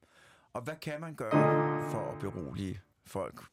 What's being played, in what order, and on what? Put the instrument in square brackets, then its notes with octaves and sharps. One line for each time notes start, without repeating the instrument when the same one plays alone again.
[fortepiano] D2 A#2 D3 D#5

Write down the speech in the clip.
Og hvad kan man gøre for at berolige folk?